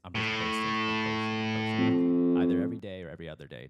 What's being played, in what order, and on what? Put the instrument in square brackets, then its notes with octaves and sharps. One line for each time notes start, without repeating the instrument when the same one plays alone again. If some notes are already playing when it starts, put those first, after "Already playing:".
[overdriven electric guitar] A2
[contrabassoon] F2